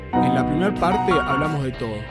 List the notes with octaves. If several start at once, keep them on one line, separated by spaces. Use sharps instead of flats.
B2 F#3 B3 D#4 F#5 A#5
F#5 A#5
C#6 F6
C#6 F6